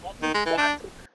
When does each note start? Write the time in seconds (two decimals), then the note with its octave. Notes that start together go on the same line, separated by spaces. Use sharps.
0.22 D#3
0.34 G#3
0.46 E3
0.58 D4